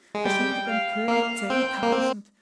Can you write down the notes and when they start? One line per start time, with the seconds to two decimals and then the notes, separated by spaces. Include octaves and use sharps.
0.15 G#3
0.25 G3 G5
0.67 F5
1.08 A#3 F5
1.50 C4 G5
1.83 A#3
1.92 C4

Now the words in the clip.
der schuldete dem König 10.000